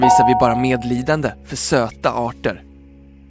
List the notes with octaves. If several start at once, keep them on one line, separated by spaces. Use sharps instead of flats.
F#5 A#5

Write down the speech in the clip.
visar vi bara medlidande för söta arter.